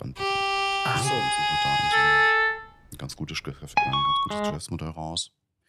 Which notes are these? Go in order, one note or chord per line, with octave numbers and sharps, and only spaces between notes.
G4
G#4
A4
G#5
C#6
G#3